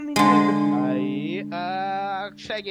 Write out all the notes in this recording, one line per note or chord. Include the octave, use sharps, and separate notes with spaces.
D3 G#3